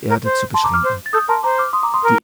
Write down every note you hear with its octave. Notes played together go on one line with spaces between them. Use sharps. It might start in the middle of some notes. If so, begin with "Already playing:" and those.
A#4
C5
A5 C6
A#5 D6
D6 F6
C5
A6
A4 D#6 G6
A#4 A5 C6
C5 A#5 D6
D6 F6
C6 D#6
A#5 D6
C6 D#6
A#4